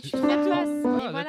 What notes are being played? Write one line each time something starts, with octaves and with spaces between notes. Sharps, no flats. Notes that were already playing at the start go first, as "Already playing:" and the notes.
C4
D4
B3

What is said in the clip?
tu tu te faire face. Ah, mais voilà.